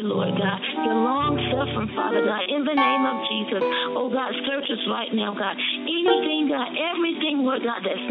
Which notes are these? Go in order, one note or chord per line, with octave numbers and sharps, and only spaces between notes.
A#2 C#3 E3 F#3
D#4 G5
E2 A#2 D3
C#4 D4 F4 F#4 A5
A#3 D#4 F#4 A#4
C#5 G5 A5
B4
F#4 A#4 G5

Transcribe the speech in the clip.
Lord God, your long suffering, Father God, in the name of Jesus. Oh God, search us right now, God. Anything, God, everything, Lord God, that's